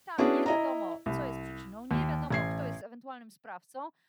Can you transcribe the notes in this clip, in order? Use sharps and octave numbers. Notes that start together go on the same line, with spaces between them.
B3 C#4 D4 E4 F#4 G#4
E4 D#5 A#5
C2
D#2
A1 G#6 C7